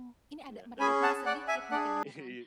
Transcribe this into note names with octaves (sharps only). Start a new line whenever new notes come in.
C#4 G#4 G#5 B5
F#5 A5
D5 F#5
E5 G#5
D4 G#4 D5 F#5